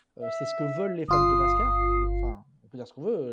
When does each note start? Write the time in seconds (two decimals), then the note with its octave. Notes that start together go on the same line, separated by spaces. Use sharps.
0.21 E5
1.09 G1 F4 D#6 C7